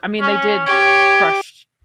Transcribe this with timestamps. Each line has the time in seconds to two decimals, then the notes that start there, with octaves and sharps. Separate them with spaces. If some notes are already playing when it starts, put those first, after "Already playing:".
0.21 C#4
0.66 G4 C#5 G#6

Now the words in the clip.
I mean, they did crush